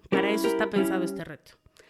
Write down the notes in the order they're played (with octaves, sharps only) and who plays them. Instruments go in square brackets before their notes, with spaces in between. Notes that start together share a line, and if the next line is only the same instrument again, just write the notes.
[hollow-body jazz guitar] G3 C#4 E4 G4 A#4
G4 A#4
G3 C#4 E4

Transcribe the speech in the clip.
Para eso está pensado este reto